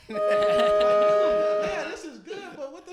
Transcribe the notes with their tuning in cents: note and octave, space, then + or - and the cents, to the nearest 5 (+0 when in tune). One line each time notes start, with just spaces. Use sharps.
G#4 +0 D#5 +0